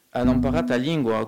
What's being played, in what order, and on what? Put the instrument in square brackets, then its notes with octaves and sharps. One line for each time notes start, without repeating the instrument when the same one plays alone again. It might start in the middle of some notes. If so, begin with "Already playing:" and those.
[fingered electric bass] G#1 B3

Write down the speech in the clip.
hanno imparato la lingua